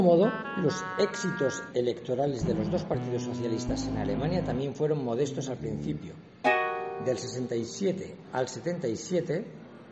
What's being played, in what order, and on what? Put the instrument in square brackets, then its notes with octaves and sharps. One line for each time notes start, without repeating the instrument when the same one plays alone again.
[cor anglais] A3
C#4
F#3
A#3
[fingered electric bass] G1 E3 G3 G#3
B2
G#1 D#3 C4 C#4
[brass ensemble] C3
D2
[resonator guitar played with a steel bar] F#4 G4 A#4 D#5 F#5 G#5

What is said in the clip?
modo, los éxitos electorales de los dos partidos socialistas en Alemania también fueron modestos al principio. Del 67 al 77,